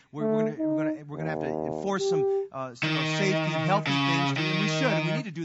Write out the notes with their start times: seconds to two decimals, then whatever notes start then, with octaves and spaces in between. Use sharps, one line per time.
0.20 A3
0.58 D#4
1.13 D#2
1.99 G4
2.83 D#3
3.87 C#3
4.37 D#3